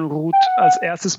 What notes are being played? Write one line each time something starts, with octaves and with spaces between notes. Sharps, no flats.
G5
F#5
F#5